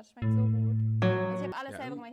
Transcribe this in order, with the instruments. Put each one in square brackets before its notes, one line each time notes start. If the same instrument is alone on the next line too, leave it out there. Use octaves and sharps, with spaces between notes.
[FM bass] A2
[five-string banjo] F#3